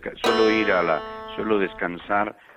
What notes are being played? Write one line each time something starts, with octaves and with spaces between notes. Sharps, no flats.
A3 B3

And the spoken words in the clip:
suelo ir a la suelo descansar